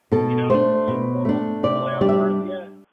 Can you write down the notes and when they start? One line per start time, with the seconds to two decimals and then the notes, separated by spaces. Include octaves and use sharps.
0.12 B2 A4
0.50 A3 D4 C5
0.88 B2
1.25 A3 D4
1.63 C3 D5
2.01 G3 D4 D5
2.09 E5